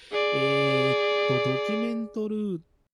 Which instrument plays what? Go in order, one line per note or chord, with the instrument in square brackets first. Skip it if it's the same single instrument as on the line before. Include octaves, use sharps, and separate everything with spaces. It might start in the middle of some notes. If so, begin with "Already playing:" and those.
[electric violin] G#4 D5